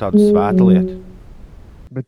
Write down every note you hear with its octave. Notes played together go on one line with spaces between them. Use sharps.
G#3
F#3